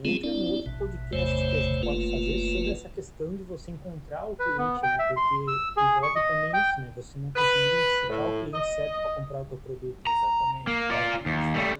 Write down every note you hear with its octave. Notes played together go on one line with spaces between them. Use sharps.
G#3 A3 B3 C4 F4 G#4
C4 D4 E4 D5
A1 B2
G#1 E2 C3 A3 C5 C#5
F#1 A3 A#3 F4 B4
B4
B3
G5
E5
C6
E6
G#4
C#6
D#5
G5
B4
A2
D#5
A#5
A#3
F4 D5
D#2
G3 A3